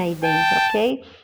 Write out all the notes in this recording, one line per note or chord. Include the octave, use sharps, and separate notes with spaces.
G5 A5